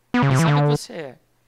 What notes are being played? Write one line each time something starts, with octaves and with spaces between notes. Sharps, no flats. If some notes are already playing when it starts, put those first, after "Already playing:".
B3
C#3
C3
E3
D3